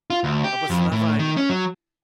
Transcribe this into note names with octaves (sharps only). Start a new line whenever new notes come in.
F4
D2
G4
F2
A2
D#3
C#4
F#3